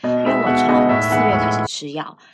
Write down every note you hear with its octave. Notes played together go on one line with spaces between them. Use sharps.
B2 D#5
G#3 B3 D#4 E5
B2 F#5
G#3 B3 D#4 D#5
A2 E5
E3 G#3 D#4 F#5
A2